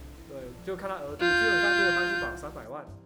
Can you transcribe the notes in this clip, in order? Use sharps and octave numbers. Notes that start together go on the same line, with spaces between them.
F4 G6